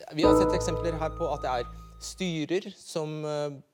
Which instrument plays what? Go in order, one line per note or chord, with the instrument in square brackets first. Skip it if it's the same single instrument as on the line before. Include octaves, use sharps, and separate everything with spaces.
[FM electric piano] A1 D#6 [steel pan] D#4 A4 B4